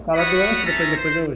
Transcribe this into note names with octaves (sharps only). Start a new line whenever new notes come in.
G3 F#4 C#5 F#5 B5 D#6
A3 C#4 A4 E5 A#5
C5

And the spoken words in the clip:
fala do Anderson, depois, depois eu